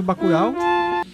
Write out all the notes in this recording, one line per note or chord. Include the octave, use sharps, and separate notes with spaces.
E4
F4 A5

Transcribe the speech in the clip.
O Bacurau,